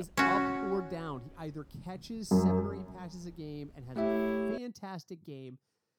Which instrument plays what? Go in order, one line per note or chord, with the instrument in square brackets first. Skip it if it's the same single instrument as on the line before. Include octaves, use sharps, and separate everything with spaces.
[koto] C#4 F#4
[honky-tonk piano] F#2
[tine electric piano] A3 G4 E5 [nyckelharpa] E4 C#5